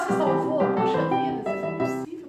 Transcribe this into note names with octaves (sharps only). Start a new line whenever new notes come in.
C2 G4
E3 G4
C3
C2 G4
C2 A4
E3 C5
C3 G5
D2
G3 E5
E3 E5
C3 E5